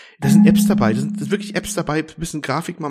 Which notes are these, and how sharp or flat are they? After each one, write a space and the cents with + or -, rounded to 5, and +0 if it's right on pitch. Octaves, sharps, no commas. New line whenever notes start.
F3 +40 G#3 +0